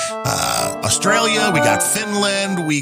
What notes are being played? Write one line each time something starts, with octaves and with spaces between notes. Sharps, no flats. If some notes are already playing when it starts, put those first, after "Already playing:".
Already playing: E5
A3
C#4
G3
D3
A#3
D3
G3 D#5
D3
A#3 F#5
D4 F#5
F3 G5
C3
G#3
C3
F3
C#3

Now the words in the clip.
uh, Australia, we got Finland, we